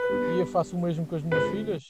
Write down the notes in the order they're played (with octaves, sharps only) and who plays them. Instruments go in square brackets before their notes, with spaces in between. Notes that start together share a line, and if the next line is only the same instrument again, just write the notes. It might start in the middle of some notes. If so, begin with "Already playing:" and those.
Already playing: [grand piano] B4
[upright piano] G3 B3 D4
[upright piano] D3 G#3 C4 F4 [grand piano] B4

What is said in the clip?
e eu faço o mesmo com as minhas filhas.